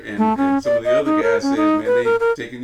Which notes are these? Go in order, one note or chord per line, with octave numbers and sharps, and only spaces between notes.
A3
C#4
D5
D#5
D#4
A#4
C#4
D#4
B4
A#4
A#4